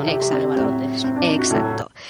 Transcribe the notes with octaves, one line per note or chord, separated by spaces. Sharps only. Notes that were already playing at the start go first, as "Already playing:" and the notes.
Already playing: C3 F#3 A4
G4
C4
A2 F#3 C4
C4
D4
D#4
F#4
A2 F#3 A4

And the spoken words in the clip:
Como Exacto. de barrotes. Exacto.